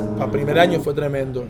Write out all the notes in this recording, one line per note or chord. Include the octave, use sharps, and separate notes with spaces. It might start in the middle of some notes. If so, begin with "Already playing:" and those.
Already playing: A2 G#3 D#4 A4 D#5
C#3 E3 G#3 D#4 F#4